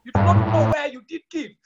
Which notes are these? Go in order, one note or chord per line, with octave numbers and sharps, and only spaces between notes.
G2
A2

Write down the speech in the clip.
You do not know where you did give.